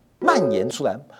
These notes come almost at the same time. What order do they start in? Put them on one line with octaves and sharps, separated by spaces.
F#4 C#5 A4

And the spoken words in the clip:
蔓延出来？